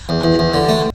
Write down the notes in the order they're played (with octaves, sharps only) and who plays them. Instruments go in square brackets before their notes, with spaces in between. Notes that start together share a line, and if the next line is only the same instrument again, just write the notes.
[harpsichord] E2
E2
E2
D3
A3